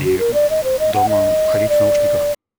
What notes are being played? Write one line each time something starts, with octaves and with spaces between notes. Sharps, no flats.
F#4
A#4
D5
D#5
C5
D#5
F#5
D#5
D5